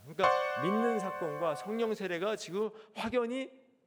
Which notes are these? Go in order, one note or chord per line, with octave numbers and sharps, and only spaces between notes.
C5 D5 F#5 C6 C#6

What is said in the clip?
그러니까 믿는 사건과 성령 세례가 지금 확연히